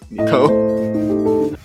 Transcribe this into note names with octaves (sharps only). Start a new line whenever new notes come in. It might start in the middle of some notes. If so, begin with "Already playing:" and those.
A2 D#5
A3 C5
A2
D#4
A3 G4
A4
D3